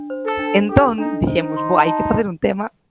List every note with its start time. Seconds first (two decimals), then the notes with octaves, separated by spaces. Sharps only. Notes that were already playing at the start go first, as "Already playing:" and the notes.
Already playing: D4
0.10 C5
0.25 A4
0.39 D4
0.69 G4 A4
0.98 D4 D#4
1.27 D#4 C5
1.56 C6
1.86 A5